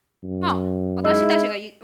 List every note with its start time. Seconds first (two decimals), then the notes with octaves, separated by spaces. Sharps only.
0.23 F#2
1.04 G#3 D#4 E4 D#5 E6